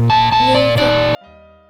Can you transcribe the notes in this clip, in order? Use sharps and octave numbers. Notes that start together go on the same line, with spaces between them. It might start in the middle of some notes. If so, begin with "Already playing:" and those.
Already playing: A#2
A5
A#2 A5
D5
D#4 D5